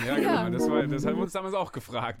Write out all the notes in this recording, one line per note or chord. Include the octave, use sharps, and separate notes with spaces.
A3 C#4 E4 G#4
F3
A#3 D#4 F#4 A#4
D3
G3 A#3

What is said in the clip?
Ja, genau. Ja. Das, war, das haben wir uns damals auch gefragt.